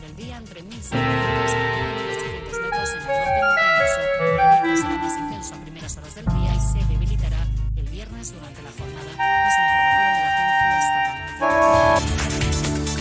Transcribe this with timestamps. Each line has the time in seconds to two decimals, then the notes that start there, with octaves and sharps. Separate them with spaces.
0.92 D2 A#2 C4 G4 A4 A#4 E5
2.52 A#4
2.72 G#5
3.08 C#5
3.25 G5
3.42 F6
3.57 E5
3.80 C#5
4.19 E3
4.38 G5
4.63 E4
4.82 D4
6.26 G#1 C3 F3
9.19 G5 A#5
11.41 D4 E4 C#5 G#5